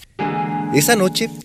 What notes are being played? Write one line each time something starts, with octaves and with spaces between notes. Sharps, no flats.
D3 E3 G#3 A#3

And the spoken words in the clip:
Esa noche